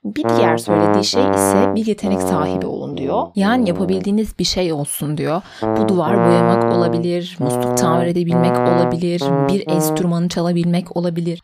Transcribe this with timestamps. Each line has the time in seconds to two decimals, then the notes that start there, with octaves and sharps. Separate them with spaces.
0.24 A#2
0.68 G#2
1.14 G2
2.04 F#2
2.92 F2
3.38 F#2
5.62 A2
6.07 A#2
7.41 B2
8.31 B2
9.21 C#3
9.67 D#3